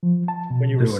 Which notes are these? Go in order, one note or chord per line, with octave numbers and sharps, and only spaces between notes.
F3
A5
B2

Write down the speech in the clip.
When you were doing it.